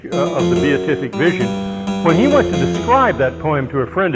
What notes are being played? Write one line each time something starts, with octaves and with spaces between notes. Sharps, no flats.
F3
E3
F2 F3
F#2 F#3
G3
F#3
G2 G3
G2 G3
F2 F3
F#3
F2 F3
F2 F3
E2 E3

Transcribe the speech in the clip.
uh, of the beatific vision. When he went to describe that poem to a friend